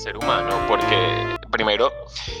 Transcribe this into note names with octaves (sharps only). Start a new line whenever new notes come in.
D3 F4
C3
A2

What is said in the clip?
ser humano, porque primero